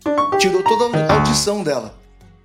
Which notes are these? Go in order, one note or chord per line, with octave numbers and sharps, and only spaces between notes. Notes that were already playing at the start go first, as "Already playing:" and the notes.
D4
C#6
G4
A#5
D#3
D2